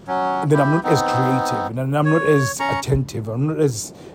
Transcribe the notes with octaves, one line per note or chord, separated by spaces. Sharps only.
F#3 C#4
E4 G4
B3 C4 D#4
C#5
C#4 A#5 C#6